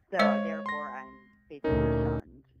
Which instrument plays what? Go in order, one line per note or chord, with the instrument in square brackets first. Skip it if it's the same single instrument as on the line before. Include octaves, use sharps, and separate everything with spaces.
[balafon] G#3 C5 D#5 [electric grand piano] C#5
[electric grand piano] C6 A#6
[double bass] D2 A#2 [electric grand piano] C#4 D#4 [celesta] A#4